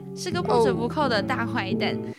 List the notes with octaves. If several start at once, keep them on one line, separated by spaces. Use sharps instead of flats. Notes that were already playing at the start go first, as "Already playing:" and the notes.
Already playing: C#3 F#3 C#4 G4
E2 B2 G3
A2 F#3 C#4
B2 A3 E4 G4